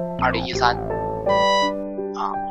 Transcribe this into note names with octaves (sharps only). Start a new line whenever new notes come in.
A#1
A1
B5